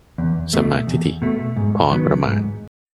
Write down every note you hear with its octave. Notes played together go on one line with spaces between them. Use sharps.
E2
B2 A3
E2
B2 A3
G#2
D#3 F#3 B3
G#2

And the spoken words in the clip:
สัมมาทิฏฐิพอประมาณ